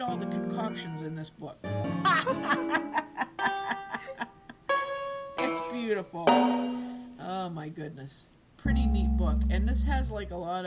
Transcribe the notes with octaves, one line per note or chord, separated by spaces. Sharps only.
F3 G3 A#3
A#4 F#5
G#2 G#4 D5
D#3 F3 C#4
G#3 C#4 D4 E4
G4
C#5
E3
B3 F5 A#5
C2 A3